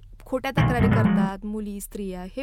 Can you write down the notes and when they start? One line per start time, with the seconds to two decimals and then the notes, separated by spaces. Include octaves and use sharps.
0.58 B1 A#2 D#3
0.79 B1 G2 B2
0.91 A2 C3 F#3
1.05 F3 F#3 G#3